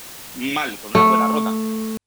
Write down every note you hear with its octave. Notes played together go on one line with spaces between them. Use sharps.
A3